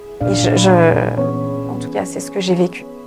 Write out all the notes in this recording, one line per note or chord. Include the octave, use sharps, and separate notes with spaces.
A#2 D4 D5 F5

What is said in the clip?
Et je, en tout cas, c'est ce que j'ai vécu.